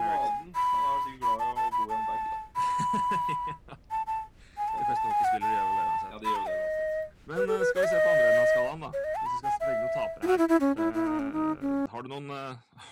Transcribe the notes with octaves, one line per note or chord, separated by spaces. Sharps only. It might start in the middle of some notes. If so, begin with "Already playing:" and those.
Already playing: G#5
B5
B5
A5
A5
B5
A5
B5
A5
A5
G#5
A5
G#5
A5
G#5
F#5
A5
B5
A5
D#5
B4
A4
B4
C#5
E5
D#5
C#5
D#5
A5
B5
G#5
E5
E4
F#4
E4
E4
C#4
E4
E4
D#4
C#4
D#4
C#4